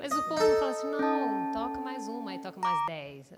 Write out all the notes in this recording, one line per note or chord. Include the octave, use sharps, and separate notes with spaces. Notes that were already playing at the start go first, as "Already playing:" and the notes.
D#5
D#4 A4
C#4 A5
A#5 D6